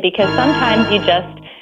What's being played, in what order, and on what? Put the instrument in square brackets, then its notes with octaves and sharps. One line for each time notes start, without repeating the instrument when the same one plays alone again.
[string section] G#1 D#3 E4 A4 F6 G#6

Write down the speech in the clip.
Because sometimes you just